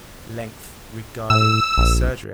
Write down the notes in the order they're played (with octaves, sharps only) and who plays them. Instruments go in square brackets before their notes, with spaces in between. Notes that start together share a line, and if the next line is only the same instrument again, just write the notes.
[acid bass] A2 [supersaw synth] E6
[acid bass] A#1